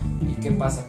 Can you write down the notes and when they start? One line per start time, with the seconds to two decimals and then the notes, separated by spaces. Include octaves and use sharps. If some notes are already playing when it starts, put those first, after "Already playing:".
0.01 G1 D2
0.21 C#2 G2 D3 E3
0.37 A2
0.49 G#1 D3 F#3 G#3
0.64 B1 C#3 E3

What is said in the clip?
y ¿qué pasa?